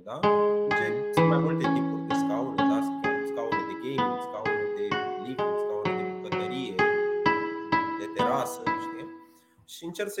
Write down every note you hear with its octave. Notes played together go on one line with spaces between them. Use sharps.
G#3
G#4
E3
C#4
C#4
C#4
G#4
E4
B3
G#4
F#4
G#3
F#3
F#3
G#4
E4
E4
B3
E4